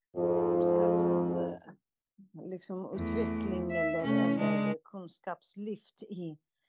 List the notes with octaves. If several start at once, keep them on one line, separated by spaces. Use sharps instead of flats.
F2 G#2 F3
E2 A3
E5
C3 A3 C#4
C#3 G#3 D4